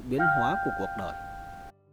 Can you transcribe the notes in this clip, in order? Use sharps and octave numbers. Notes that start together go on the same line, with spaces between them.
F5 G5 F6 G6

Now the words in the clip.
biến hóa của cuộc đời.